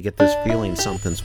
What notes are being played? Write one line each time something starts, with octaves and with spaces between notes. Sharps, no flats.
D4
E4
G4